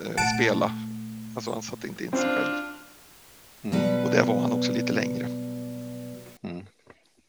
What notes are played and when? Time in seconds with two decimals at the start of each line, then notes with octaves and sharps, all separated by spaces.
0.17 A#2 A3 F#5 A5 D7
2.13 C4 D4 F4
3.72 B2 F#3 G3 B4 F#5